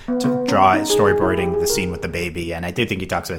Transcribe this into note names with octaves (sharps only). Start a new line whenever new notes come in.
B3
B3
C#4
D#4
G#4
G#4
E4
G4
G#4
A#4